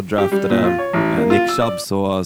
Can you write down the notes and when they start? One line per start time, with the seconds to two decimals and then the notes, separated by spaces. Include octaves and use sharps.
0.18 G4
0.32 G3
0.50 A#2
0.64 F4
0.78 C#5
0.93 A1
1.17 A#3
1.30 F4
1.48 E6
1.62 D5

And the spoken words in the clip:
draftade Nick Chubb så,